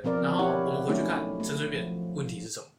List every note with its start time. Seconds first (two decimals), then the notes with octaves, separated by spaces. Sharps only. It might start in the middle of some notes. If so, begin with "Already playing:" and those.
0.04 B2 F3 C4 A#4 D5
0.39 E4 G4 C#5 F#5
0.88 D#3 F#3 A3 C#4 E4
1.40 A3
1.75 F3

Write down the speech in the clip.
嗯、然后我们回去看陈水扁，问题是什么？